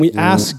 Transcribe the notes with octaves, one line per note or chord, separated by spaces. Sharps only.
G#2